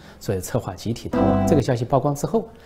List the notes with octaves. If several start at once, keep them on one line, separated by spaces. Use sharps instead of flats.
G1 B3 C4 E4